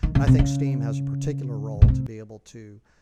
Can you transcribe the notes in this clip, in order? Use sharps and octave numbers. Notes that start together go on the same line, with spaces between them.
D#3
C#3
C3
C#3
A#2
C3